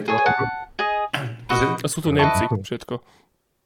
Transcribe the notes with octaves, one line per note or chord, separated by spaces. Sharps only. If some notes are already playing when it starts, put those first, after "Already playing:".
G#4 C#5 A5
G#5
F#5 A5
G#4 D#5
F#4 B4 D#5
E4 B4 D#5 A5 C#6